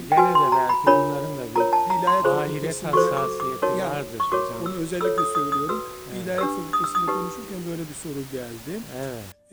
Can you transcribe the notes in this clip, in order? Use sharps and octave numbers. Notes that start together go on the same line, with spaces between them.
G5
F#4 B4 G#5
C6
A#5
B5
D4 F4 A#4 C#5 B5
F4 A#4 C#5 A#5
A5
A#5
C6
F4 G#4 C5
F#4 A4 C5 C#6
D6
D6
D#4 F#4 A#4 C#5
C#6
F#4 A#4 C#5 D6
E6
F4 A4 C#5 E6
D#6
D#6
D#6
F#4 B4 E6
D4 G4 B4 E6
D#6
E6
D#6
D#4 G4 B4